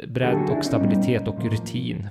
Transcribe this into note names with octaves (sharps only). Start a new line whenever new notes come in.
D3 F#3 A#3 G4 A4
F#4 G#4
D4 E4
C#4 D#4
A#2 G3 B3
A2 F3 A#3